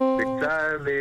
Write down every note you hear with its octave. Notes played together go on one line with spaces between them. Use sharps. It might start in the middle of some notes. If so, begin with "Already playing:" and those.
Already playing: C4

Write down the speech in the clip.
אה,